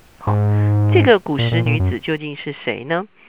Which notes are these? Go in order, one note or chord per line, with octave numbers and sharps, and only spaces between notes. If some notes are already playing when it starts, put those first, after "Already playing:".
G#2
A#2
A#2
A#2
F#2